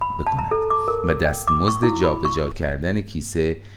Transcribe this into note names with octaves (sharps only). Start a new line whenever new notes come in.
B5
A5
A#5
A4
D6
A#4
G5
D6
C#6
E4
B5
C#6